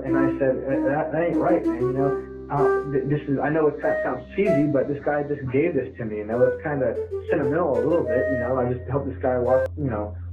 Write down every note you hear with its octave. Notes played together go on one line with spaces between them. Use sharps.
E4
D#4
D#4
E4
E4
F#4
G4
G4
D#5
E5
B4
A4
G4
A4
A4
B4
C5
D#5
C5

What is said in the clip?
And I said, uh, that, that ain't right, man. You know, uh, this is. I know it sounds cheesy, but this guy just gave this to me. You know, it's kind of sentimental a little bit, you know. I just hope this guy watch, you know,